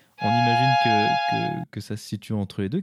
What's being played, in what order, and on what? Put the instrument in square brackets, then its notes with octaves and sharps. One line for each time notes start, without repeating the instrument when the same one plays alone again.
[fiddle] F5 G#5